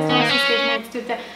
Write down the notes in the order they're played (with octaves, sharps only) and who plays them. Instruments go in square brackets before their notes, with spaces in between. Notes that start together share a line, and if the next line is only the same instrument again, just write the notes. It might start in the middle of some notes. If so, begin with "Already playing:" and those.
Already playing: [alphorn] D#3
[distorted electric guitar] C#4
A#3
C#4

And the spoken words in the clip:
Non, c'est ce que je me dis tout le temps.